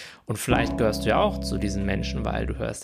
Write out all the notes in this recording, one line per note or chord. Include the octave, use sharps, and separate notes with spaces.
C2 E3 C#4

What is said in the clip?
und vielleicht gehörst du ja auch zu diesen Menschen, weil du hörst